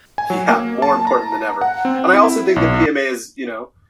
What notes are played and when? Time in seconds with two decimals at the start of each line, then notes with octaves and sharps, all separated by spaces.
0.18 G#5
0.30 F#3
0.49 A#3
0.82 A5
1.07 A#5
1.32 A#5
1.61 F#5
1.85 C4
2.13 E4
2.56 B1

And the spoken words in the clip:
Yeah, more important than ever. And I also think that PMA is, you know,